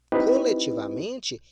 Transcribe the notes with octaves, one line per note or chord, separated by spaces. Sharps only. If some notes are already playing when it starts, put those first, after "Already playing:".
C4 D#4 E4 G4 B4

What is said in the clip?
coletivamente,